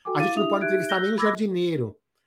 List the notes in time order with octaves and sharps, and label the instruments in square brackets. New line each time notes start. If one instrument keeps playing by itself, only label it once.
[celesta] F#4 A4 G5 G#5 D6
E4 F5 D6 A6 D#7
D4 E4 G4 E5 D#6 F7
D#4 G4 E5 F#6 G#6 D7
E6 F#6 G6 A#6 G7
B5 D6 E6 G#6 A#6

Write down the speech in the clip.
A gente não pode entrevistar nem o jardineiro.